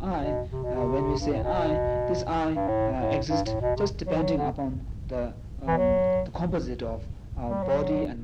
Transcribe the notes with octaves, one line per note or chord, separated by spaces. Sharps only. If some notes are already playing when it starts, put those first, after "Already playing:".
B2
C3
B2
C3
G2
A2
B2
G2
A2
A2
G2
A2
B2
C3
F#3
E3
F#3
D3
E3
F#3
G3
F#3